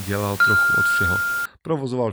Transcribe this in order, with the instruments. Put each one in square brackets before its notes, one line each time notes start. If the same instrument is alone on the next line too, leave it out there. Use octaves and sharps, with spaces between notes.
[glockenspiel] F6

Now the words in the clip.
dělal trochu od všeho. Provozoval